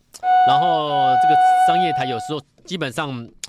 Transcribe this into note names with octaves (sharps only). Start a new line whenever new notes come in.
F#5
F#5